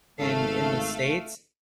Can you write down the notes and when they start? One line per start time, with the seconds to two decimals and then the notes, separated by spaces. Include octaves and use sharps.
0.19 G#1 A3 A4 F5